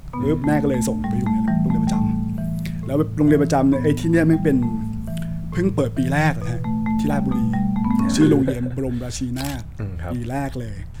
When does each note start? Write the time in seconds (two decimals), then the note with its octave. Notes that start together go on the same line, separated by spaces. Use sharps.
0.13 B2 B3
0.44 A3
0.74 A3
1.04 A2 G3
1.26 A3
1.48 E3 G3
1.70 A3
1.87 G3
1.93 A2 A3
2.38 E3
2.83 A2
3.28 E3
3.73 A2 B3
4.03 A3
4.17 E3
4.33 G3
4.62 A2 A3
5.07 E3
5.52 A2
5.97 E3
6.42 B2
6.64 A3
6.86 A3
7.10 G3
7.31 B2 A3
7.54 G3
7.76 A3
7.85 B3
7.91 A3
7.99 C#4
8.17 G4
8.21 A2 F#4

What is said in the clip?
ปุ๊บแม่ก็เลยส่งไปอยู่ในโรงเรียนประจำแล้วโรงเรียนประจำเนี่ยไอ้ที่เนี่ยแม่งเป็นเพิ่งเปิดปีแรกเลยฮะที่ราชบุรีชื่อโรงเรียนบรมราชีนาถอืมครับปีแรกเลย